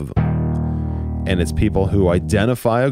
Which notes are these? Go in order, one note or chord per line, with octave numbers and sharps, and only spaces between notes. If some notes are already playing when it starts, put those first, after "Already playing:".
D#2 A#2 D#3 G3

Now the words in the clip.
of them. And it's people who identify a